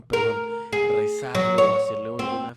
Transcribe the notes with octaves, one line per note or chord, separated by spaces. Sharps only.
A#4
G#4
F#3
C#5
C4